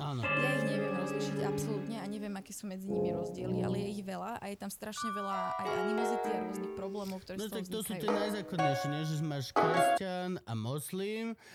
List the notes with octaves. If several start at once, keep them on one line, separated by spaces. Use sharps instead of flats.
D3 G3 C#4 G#4 C5 D5
G1 C#2 F3 G#4
B1 F2
D6 F#6
E5 F#5 B5 D6
F#4 G#4 E5 G#5 C#6 F6
A#4 D#5 F#5 G#5 A#5
A3 D#4 A4
G4
D#4 B4
C#5 F#5
B3 E4 F#4 G#4
C#5 F5